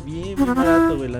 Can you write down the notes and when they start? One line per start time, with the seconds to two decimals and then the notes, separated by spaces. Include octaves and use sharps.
0.37 C#4
0.46 B3
0.55 C4
0.64 E4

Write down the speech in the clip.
bien, bien barato, güey, la